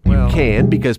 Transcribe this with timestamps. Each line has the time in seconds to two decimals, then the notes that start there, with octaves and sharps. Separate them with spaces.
0.06 A#1 F#2
0.33 D#1
0.58 D2 B2 G3 G#3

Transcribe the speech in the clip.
Well- you can because